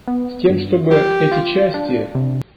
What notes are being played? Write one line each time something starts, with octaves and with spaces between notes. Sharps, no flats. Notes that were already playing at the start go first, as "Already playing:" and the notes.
B3
G2
F3 G4
F4
D4
C3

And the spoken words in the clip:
с тем, чтобы эти части,